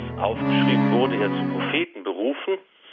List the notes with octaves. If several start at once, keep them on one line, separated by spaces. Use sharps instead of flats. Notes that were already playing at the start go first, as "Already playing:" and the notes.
Already playing: E2 B2 A3
C#3 G#3 D4
C#3 F#3 B3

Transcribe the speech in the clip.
aufgeschrieben, wurde er zum Propheten berufen